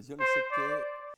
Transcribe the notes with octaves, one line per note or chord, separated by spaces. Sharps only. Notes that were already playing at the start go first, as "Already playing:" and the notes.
C5
D5